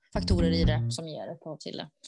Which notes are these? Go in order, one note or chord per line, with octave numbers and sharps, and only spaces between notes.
F2
F#2
F2
A#2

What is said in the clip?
faktorer i det som ger upphov till det.